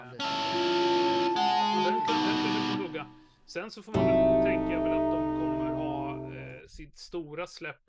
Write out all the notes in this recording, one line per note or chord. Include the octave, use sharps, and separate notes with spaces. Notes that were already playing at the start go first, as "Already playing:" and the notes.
C#4 E4 A5
F4
G#3 F#5
F#4
B2 G3 D#4
C2 C3 F#3 A3 D#4